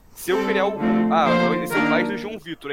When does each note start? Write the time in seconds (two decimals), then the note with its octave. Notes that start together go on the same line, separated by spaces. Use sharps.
0.31 G3 C4 A4
0.78 D3 F3 A3 C4
1.25 D3 F3 A#3 C5
1.71 D#3 A#3 D4 A#4